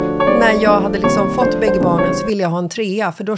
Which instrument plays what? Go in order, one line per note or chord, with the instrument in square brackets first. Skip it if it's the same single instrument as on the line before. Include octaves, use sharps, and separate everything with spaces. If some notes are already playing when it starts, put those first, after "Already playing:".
Already playing: [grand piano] D3 F3 A3 D4 F#4 [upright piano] C#5
[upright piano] C#5
[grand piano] G3 C4 D#4 G#4 [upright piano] D5
[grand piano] F3 A3 D4
[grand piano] C3 D#3 G3 A#3 [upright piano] C#5
[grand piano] F3 A3 D4 [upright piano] C5
[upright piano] C5
[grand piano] C#3 E3 G3 B3 D4
[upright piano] C#5